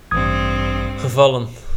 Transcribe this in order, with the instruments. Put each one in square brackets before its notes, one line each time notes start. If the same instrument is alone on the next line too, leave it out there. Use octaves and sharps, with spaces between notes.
[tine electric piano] A1 D#6 G#6 [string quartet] G2 C4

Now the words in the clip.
gevallen.